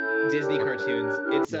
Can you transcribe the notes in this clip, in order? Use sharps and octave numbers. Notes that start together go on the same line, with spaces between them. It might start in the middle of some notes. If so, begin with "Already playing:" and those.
Already playing: C#4 E4 A4 G6
D4 G4 A#4 C#5 F#6
D4 G4 A#4 C#5
C#4 E4 G4 B4 F6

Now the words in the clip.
Disney Okay. cartoons. It's Yeah.